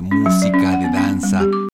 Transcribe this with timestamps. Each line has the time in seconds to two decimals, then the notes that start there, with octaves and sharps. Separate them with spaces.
0.11 C#4
0.26 F#3
0.42 D5
0.54 C#4
0.73 F#5
0.84 B3
0.97 C#4
1.23 G3
1.40 G4
1.53 D6